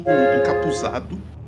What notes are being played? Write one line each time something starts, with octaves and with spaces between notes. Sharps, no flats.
F4 G#4 C5 C#5 F5